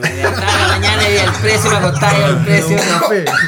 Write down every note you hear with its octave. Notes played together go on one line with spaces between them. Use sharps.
F#2
F#2
E2
F#2
F#2
A2
G#2
A2
D#3
C#3
D#3
E3